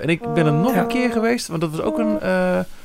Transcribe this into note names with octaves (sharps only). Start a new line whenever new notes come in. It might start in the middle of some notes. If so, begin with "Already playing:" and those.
A#3
D#4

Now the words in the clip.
En ik ben er nog Ja. een keer geweest, want dat was ook een, eh